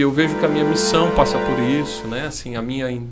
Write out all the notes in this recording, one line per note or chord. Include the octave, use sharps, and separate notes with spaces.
G3 A3 F4 B4 G5 A#5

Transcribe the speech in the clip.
Eu vejo que a minha missão passa por isso, né? Assim, a minha,